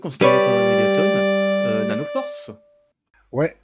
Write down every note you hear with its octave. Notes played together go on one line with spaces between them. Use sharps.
G3 B4 C#5 D5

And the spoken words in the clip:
considéré comme un mégaton, euh, Nanoforce. Ouais,